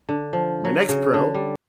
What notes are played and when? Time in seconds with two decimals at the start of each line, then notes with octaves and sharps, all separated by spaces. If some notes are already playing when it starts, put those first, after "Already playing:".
0.09 D3
0.33 F3
0.65 F#3
0.89 C#3
1.14 D3
1.34 G3